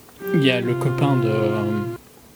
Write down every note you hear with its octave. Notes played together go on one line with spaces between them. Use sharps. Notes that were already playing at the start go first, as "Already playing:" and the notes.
F#3 G4
C3 F4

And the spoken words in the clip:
il y a le copain de,